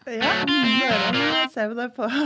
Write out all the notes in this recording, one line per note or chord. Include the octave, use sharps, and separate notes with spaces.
F#3 A3
F4
C4
F#3 F4
A#3 F4
C4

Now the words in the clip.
Ja, det går an å se på det på